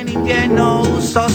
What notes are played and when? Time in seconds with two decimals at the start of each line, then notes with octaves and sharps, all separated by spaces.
0.15 E2
0.50 C#3 F3 A3
0.86 E2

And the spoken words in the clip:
en invierno uso